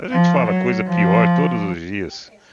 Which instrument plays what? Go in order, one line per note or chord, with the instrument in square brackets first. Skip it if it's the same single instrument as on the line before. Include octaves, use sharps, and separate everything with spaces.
[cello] F3
F#3
F3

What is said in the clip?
A gente fala coisa pior todos os dias.